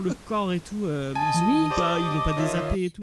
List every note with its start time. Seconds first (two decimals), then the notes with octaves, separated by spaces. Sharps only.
1.15 D#5 G#5 A5
1.70 G4 C5 D5 D6
2.37 D#3 F4 C#5 E5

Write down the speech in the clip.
le corps et tout. euh, mais ils sont, Oui. ils l'ont pas, ils l'ont pas dézappé et tout.